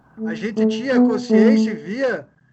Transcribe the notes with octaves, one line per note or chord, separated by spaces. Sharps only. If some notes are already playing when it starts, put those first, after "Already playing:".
A3
A3
B3
A3